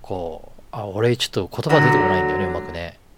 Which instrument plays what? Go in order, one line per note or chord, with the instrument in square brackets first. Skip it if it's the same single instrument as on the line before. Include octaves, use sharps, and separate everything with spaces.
[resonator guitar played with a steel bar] D3 F#3